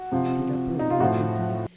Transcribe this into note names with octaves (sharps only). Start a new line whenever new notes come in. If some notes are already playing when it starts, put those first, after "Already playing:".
Already playing: F#4
C3 F3
D#4
F4
A2 F3 F#4